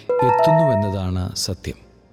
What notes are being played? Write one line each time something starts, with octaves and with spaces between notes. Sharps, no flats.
B4
A5
A#5
E5
A#5